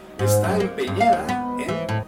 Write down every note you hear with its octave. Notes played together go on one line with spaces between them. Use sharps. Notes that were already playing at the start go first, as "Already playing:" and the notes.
G#2
F#2
A#3
G2
F5
D#2
B3
E3
A2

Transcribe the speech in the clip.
está empeñada en